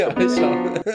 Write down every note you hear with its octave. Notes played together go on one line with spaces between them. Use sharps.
B3
F3 F#3 D4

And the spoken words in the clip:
Ja, für meine ich auch.